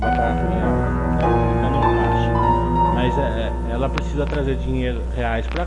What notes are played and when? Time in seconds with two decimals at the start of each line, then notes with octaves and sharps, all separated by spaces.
0.02 E2 F#5
0.22 E2
0.43 F#3
0.62 B2
0.83 E2
1.02 E2
1.22 A#2 G#5
1.42 F3
1.62 A#2
1.74 G#5
1.82 F3 A5
2.03 A#2
2.23 F3
2.35 B5
2.43 E2 A#5
2.63 E2
2.75 A#5
2.83 F#3 A5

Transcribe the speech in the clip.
vai pagar com reais. Então, é não caixa. Mas é, é ela precisa trazer dinheiro reais para